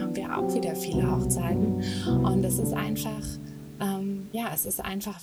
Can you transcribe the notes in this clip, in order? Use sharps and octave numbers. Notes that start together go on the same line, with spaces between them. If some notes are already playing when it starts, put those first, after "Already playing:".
Already playing: E3 B3 D4
F#3 C4 G4
C2 B2 F#3
G2 F#3 B3
C2 C3 F#3 B3 E4
D3 A3 D4 A4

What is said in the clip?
haben wir auch wieder viele Hochzeiten. Und es ist einfach, ähm, ja, es ist einfach